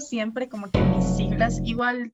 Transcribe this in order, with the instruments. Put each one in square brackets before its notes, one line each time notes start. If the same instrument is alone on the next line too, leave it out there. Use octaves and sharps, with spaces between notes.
[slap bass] F1 F#3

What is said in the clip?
siempre como que mis siglas. Igual